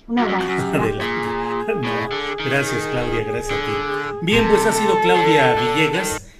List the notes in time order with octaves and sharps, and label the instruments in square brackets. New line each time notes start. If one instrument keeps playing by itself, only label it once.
[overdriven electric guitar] G2 [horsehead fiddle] F#4
[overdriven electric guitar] F#2
F2
F#2
[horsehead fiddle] G4
[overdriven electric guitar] A#2 [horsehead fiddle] G#4
[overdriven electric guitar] A2
D3
D#3
[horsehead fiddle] G#4
[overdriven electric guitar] D3
[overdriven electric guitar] C3 [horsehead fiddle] A4
[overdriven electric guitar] D3
D3
D3
D#3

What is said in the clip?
Un abrazo. Adelante. No, gracias, Claudia. Gracias a ti. Bien, pues ha sido Claudia Villegas.